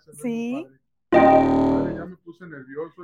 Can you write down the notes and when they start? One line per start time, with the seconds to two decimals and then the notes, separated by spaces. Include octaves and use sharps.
1.12 D#1 F4 D#5 G5